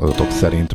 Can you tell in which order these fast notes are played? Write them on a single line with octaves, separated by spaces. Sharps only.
F#4 D#4 E3 F#3